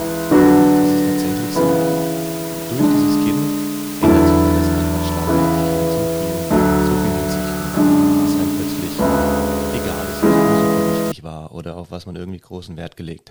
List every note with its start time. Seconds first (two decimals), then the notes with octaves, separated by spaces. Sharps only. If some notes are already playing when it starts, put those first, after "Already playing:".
Already playing: C#2 E3
0.31 D3 F#3 B3 D4 F#4
1.55 C#3 E3 B3
2.79 D3 G#3 D4
4.03 E2 D3 F#3 A3 E4
5.27 C#3 E3 B3
6.50 D2 D3 F#3 A3
7.74 F#2 D3 G#3 D4
8.98 D2 C#3 G#3 B3
10.22 C#3 E3 G#3 B3